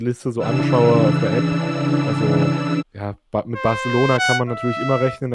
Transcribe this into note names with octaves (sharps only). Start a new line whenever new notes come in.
C#3 E3 D4 E6
C5
F#5
E5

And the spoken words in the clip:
Liste so anschaue auf der App. Also ja, mit Barcelona kann man natürlich immer rechnen,